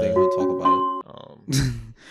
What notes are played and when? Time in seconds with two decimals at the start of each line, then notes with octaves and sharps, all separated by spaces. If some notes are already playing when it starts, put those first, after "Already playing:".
Already playing: C#5
0.16 F#4
0.40 C#4
0.65 C#4 C6